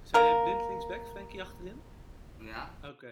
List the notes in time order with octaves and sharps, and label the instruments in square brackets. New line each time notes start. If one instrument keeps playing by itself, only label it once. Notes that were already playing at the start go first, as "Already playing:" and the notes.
[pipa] A#3 A#4